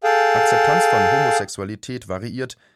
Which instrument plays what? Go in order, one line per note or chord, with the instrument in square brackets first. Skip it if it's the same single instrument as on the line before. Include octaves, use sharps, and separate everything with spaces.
[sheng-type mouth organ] G#4 A4 F5 G5